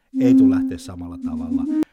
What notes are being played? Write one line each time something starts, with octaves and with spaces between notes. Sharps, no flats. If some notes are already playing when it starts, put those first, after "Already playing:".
C4
B3
B3
C#4
D#4